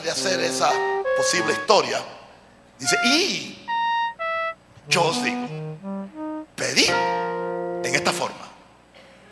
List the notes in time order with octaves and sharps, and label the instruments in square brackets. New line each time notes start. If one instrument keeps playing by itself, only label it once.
[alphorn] C3
[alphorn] G4 [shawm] A#5
[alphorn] C5 [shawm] C#5
[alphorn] A2
[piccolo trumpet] F5
A#5
E5
[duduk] D3
B3
D#3
G3
D#4
[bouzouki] F3 A#4